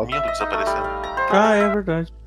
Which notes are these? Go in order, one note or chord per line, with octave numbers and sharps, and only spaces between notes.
E5
D#5
D#4
A3
G3
F5
A#5
C5
G#3
A#4
E5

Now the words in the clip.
sumindo, desaparecendo. Ah, é verdade.